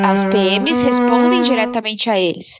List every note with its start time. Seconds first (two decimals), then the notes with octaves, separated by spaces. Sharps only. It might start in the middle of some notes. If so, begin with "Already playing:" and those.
Already playing: G3
0.67 B3